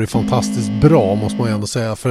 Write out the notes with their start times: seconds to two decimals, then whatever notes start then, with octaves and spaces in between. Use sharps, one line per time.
0.14 G#3 C4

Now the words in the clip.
det fantastiskt bra måste man ju ändå säga, för